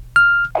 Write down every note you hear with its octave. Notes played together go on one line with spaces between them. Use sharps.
F6